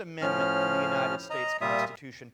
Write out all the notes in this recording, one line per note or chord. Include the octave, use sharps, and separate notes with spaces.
A2 F3 C#4 F6
D#5 A#5
A#2 G3 F4 E5 D#6